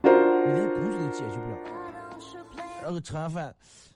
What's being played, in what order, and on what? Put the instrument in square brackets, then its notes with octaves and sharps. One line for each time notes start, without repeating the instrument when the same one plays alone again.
[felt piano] D4 F4 F#4 A#4 C5